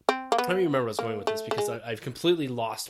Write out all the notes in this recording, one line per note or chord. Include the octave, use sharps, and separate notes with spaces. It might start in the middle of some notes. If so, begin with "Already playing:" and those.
C4
A#3
B3
A#3
A3
A3
G#3